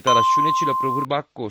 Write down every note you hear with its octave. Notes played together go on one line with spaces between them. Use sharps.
C6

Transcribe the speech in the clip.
তারা শুনেছিল প্রভুর বাক্য